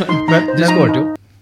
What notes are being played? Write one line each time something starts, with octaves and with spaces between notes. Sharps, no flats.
D#4 C6
D#4 A#5
C5
D#4 A#5
D#4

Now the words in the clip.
Men, du men- skårte jo.